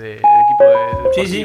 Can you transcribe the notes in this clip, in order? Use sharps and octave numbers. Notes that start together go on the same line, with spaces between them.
G#5
C#5
B5
C5